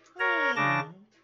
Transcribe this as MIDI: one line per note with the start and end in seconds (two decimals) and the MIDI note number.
0.20 0.51 70
0.20 0.51 73
0.20 0.51 82
0.56 0.80 49
0.56 0.80 62
0.56 0.80 81
0.56 0.80 86
0.56 0.80 94